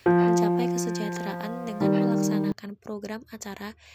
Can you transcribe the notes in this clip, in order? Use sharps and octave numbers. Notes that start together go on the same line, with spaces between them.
F3
D#3 G3